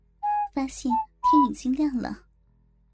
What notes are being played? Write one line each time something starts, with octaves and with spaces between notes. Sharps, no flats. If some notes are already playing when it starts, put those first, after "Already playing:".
G#5
A5
B5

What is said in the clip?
发现天已经亮了，